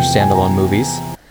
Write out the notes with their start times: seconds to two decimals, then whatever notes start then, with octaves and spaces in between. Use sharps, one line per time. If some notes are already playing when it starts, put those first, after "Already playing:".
Already playing: E2 C3 F3 A3 G5
0.20 G#5
0.35 A#5